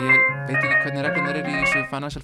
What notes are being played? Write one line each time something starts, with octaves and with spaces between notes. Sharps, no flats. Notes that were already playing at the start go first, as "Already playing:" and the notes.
Already playing: C4
C5
C#3
D#5
C#5
C#3 D#5
C#5
F3 C#5
C5
C#5
C4
D#5
C#5
D#5